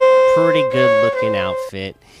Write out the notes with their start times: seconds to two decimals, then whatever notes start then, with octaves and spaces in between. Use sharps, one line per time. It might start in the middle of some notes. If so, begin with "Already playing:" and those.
Already playing: C5
0.73 C#5
1.15 C5